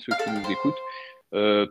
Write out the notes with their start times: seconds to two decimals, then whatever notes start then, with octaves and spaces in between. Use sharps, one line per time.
0.11 F5
0.19 A4
0.28 G5
0.36 F5
0.44 C5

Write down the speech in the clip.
ceux qui nous écoutent, euh,